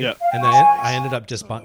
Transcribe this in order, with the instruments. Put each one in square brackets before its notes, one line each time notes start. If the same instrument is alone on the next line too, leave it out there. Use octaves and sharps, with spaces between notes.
[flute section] F5
G5
C#6
G#5